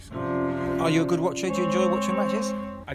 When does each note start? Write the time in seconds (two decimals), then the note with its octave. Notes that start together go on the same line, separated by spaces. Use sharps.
0.13 C3 F3 C#4 F4 D5
1.48 G#3 C4 C5 C#5